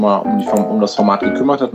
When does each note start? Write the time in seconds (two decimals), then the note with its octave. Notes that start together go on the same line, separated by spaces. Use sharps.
0.24 B3 D5 G5
0.46 A4 C5 D#5 E5 F#5 A5
0.97 F5
1.21 A#3 C#4 F#4 D#5 F#6 C#7